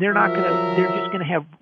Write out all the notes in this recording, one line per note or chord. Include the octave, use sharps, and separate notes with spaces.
F3 F#3 A#4 E5